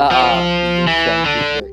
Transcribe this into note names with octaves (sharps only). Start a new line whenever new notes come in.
F3
E3
D3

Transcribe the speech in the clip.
uh-uh. be friends with your